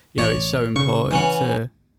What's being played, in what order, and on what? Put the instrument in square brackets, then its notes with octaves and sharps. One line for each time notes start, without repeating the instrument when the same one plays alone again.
[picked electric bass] A1 [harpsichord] C#5 D5
[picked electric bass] C#3 [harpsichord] C#6
[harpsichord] E3 C#4 F#5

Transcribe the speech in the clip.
you know, it's so important to